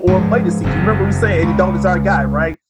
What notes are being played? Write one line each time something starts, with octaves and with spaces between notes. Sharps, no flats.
G#2 F3 G#3
F#1 E2 C3
C#2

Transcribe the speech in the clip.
or play the season. You remember we were saying Andy Dalton's our guy, right?